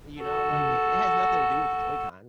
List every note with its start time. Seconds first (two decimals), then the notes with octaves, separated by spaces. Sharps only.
0.20 F#4 A4